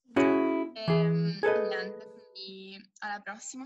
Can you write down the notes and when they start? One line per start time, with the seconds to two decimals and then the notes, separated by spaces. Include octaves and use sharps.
0.16 C#4 E4 F#4 G#4
0.88 E3 G#4
1.43 G#4 A4 B4 D#5